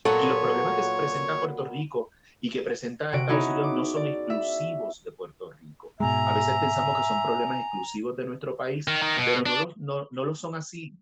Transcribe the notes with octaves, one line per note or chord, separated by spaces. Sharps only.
A#2 F#3 B3 A4 C#5
C3 F#4 D7
B3 C#4 D#4 E4 F#4 G#4
D6
D5
E5
G#2 B2 G#3 E5 G#5 A#5
D#3
D#3
B2
D4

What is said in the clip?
Y los problemas que se presenta Puerto Rico y que presenta Estados Unidos no son exclusivos de Puerto Rico. A veces pensamos que son problemas exclusivos de nuestro país, pero no lo, no, no lo son así.